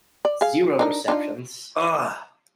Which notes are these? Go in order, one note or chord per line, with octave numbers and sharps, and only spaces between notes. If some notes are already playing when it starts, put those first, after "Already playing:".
D5
G#4 F5
D4 D#4 A#4
D4 D#4 F4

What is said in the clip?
Zero receptions, Ah,